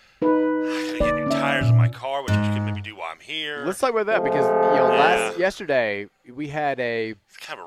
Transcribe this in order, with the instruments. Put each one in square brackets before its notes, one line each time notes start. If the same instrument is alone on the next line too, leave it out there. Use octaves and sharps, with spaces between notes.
[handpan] D#4 B4
[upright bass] D3 A#3 [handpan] D5
[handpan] C#4 E5
[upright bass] A#2 D#4
[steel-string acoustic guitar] G#2
[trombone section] C3 F3 G#3 A3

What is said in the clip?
I got to get new tires on my car, which I could maybe do while I'm here. Let's talk about that because you know last yesterday we had a It's kind of